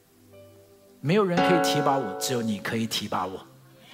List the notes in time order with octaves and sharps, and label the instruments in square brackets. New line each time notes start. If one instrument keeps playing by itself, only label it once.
[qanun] C#4 [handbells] A4 B4 F#5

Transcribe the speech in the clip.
没有人可以提拔我，只有你可以提拔我。